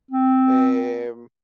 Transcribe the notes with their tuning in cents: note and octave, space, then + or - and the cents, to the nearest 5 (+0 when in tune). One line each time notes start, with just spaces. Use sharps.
C4 -5